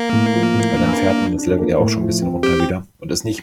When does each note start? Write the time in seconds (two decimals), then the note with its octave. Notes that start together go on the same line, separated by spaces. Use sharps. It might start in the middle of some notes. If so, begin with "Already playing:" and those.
Already playing: A#3
0.12 A2
0.34 F3
0.54 A2
0.76 D4
0.96 D4
1.17 D4
1.38 D4
1.59 A#3
1.80 A2
2.01 F3
2.22 C4
2.43 C4 G4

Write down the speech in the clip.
Weil genau. dann fährt man das Level ja auch schon ein bisschen runter wieder und ist nicht